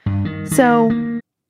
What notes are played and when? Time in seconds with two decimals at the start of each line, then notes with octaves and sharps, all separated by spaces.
0.06 G2
0.25 D#3
0.52 D#3
0.90 A#3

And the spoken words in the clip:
So